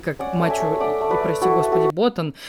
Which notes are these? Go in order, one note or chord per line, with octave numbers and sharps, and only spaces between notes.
C#4 D5 F#5
A3
E5 G#5
A3
A3 D5 F#5
A3
B4 D5
A3
E4 F#4 A4
A3
F#4 A4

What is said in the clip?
как Мачо и, и прости господи, Ботан.